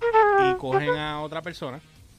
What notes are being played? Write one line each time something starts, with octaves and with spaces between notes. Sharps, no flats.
A#4
A4
G#4
G4
F#4
G4
B4